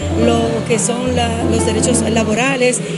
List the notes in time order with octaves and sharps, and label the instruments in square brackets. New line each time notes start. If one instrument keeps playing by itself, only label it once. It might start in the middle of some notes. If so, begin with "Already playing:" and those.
[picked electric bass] F2 [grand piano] D4
[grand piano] E4
A#3 D4
[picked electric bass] C3
G3
F2
[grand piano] F4
[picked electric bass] F2 [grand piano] C4 E4
[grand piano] F4 A4
[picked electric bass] E3 [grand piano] C4 E4
[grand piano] A3
A#3
[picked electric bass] A3 [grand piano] A#3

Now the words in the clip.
lo que son los derechos laborales,